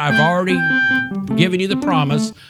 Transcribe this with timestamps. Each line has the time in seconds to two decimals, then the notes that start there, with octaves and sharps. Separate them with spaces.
0.10 A3 G5
0.50 C4 G5
0.70 C4
0.91 C4
1.11 G3
1.31 A3
1.70 C4
1.82 D4
1.92 C4
2.11 A3